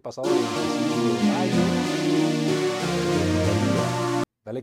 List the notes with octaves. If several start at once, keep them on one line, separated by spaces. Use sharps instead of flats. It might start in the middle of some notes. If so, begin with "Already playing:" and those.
A#2 F#3 D4 F4
D#3 A#3 D4
B2 A#3 F4
B2 G#3 D4
F#2 F3 B3 D4
D#3 F#3 D4 F4
D#3 A#3 D4
A#2 F#3 D4 F#4
D#2 D3 F3 A#3 F4
F#2 F3 A#3 D#4
G#2 F3 A#3 D4
B2 F#3 D4 F4